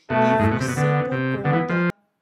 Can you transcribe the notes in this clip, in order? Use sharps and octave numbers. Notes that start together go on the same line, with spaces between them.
B2 A3
G#2
A2
B2
C3
B2
D3 B3
C3
D3 B3
E3
F3